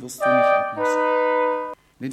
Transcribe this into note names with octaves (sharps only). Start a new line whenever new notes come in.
D5 D#5 G5
D#4 B4